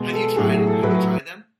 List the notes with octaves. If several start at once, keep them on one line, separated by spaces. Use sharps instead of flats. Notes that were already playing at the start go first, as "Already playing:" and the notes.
Already playing: B2 G#3
A4
A2 F#3 G#4
G#4
A4
A2 F#3 B4